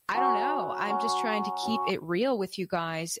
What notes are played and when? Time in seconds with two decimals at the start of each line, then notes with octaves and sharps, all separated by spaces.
0.14 F#3 C#4 F#4
0.88 F#3 C#4 F#4
1.63 F#3 C#4 F#4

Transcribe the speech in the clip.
I don't know. I'm just trying to keep it real with you guys.